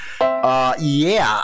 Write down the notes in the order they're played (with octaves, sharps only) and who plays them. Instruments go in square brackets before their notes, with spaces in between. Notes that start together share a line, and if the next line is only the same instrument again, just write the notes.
[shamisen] C4 [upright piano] E5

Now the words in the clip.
uh, yeah,